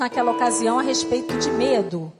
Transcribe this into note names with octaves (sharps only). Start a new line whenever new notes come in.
D3 E4 A#4 B4
E2 G4 A4 G#5